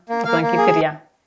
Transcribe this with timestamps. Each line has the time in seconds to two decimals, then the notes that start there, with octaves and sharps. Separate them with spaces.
0.09 A#3
0.25 A#3 F5
0.41 A#3
0.58 G#4